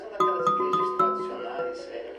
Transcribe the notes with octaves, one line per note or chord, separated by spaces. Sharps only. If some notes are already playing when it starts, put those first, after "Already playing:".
F#4 D#6
B4
D#6
F#4
D#6
F#4
F#4 E6
F#4
B4
B4
C#5